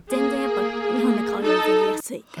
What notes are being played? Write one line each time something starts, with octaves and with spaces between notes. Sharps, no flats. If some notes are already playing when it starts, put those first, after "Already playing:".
A#3 G#4
D#4 A4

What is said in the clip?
全然やっぱ日本で買うより全然安いって。